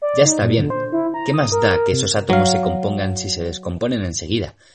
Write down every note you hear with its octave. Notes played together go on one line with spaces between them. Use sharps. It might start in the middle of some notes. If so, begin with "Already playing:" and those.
D5
D#4
A#2
D3
C5
E4
A#5
D#6
A#4
C3
F#3 F5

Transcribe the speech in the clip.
Ya está bien. ¿Qué más da que esos átomos se compongan si se descomponen enseguida?